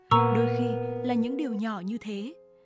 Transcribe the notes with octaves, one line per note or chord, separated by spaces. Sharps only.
A#2 A#3 B3 A#4 A#5 C#6 E6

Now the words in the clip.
Đôi khi là những điều nhỏ như thế.